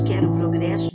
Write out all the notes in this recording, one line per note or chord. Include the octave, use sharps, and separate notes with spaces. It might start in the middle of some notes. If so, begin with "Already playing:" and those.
Already playing: A1 G2 E4
E3